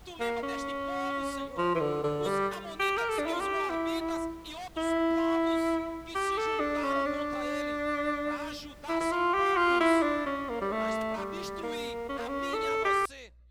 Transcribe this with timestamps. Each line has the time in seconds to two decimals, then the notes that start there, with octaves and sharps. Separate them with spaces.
0.20 A#3
0.43 C#4
1.58 F3
1.75 E3
1.80 D3
2.04 D3
2.26 G3
2.80 G4
2.97 A#4
3.09 A4
3.19 D4
3.26 E4
3.33 F4
3.41 G4
3.70 E4
4.01 E4
4.77 E4
6.15 G4
6.37 A4
6.60 D4
6.84 C#4
7.06 D4
8.89 E4
9.01 E4
9.12 F4
9.34 G4
9.57 F4
9.80 E4
10.03 D4
10.26 C#4
10.49 A#3
10.61 G3
10.71 A3
11.17 G3
11.63 A#3
12.09 C#4
12.19 A#3
12.29 C#4
12.54 A4
12.85 G4